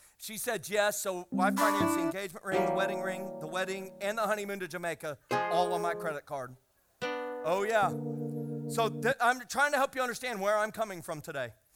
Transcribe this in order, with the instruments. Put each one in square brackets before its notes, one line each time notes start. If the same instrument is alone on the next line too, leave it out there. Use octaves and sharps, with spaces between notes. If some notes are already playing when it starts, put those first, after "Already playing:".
[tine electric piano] G3 C4
[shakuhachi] D4 [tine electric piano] B5 C#6
[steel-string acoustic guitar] E4
[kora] E3 F#3 G3 A#3
[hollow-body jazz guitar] F3 G#3 G#4 C5
[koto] B3 D4
[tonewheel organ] D3 A#3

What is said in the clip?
she said yes. So I financed the engagement ring, the wedding ring, the wedding, and the honeymoon to Jamaica all on my credit card. Oh, yeah. So th- I'm trying to help you understand where I'm coming from today.